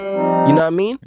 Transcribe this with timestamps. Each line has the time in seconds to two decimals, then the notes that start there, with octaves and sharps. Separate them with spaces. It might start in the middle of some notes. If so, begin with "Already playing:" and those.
Already playing: G3
0.13 F3 C4 D#4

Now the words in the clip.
You know what I mean?